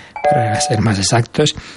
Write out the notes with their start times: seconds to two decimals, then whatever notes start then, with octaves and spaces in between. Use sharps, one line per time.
0.16 G#5
0.24 A4 D5 F#5